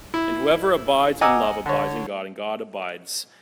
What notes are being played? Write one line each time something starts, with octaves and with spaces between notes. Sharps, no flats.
E4
D#5 F#5 G#5 A#5 D6 E6
D3 C#5